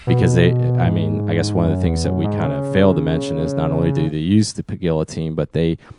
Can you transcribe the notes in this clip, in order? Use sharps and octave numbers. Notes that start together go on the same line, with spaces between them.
B2
G#2
F#2
E2
F#2
G#2
C#3